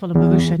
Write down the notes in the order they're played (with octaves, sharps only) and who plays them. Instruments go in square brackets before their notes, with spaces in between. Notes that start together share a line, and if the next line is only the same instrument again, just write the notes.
[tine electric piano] E2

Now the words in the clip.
wel een bewustzijn